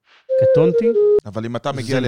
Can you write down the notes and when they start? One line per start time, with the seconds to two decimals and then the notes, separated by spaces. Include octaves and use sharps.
0.30 C5
0.54 B4
0.62 A#4
0.73 A#4
0.83 A#4
0.94 G#4